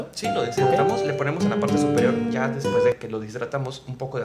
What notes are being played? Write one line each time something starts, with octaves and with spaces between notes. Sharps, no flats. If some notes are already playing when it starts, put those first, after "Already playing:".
F5
G4
D5
G#3
D3
A#3
B4